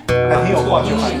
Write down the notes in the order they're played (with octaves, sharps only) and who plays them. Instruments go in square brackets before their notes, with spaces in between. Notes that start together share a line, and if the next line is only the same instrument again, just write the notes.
[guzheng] B2